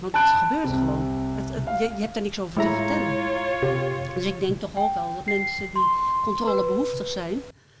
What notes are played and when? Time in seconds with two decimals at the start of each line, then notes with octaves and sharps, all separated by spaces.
0.14 A5 B5 F#6 D7
0.64 C2 C3
1.67 F5
2.57 A2 G#3 E4 F4 C#5 A#5
3.63 C3 G4
4.77 G5
5.28 C7
5.76 C6
6.47 B4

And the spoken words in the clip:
Want het gebeurt gewoon. Het, het, je, je hebt daar niks over te vertellen. Dus ik denk toch ook wel dat mensen die controlebehoeftig zijn,